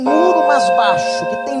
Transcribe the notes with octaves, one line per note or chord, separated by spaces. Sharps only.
G#3 A#3 C5 F#5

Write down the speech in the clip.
muro mais baixo, que tem